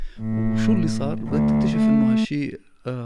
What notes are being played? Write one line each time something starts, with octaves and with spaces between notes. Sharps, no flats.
A2
D2
A3